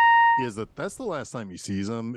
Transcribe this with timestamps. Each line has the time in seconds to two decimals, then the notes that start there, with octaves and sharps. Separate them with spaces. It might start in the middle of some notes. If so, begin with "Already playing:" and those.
Already playing: A#5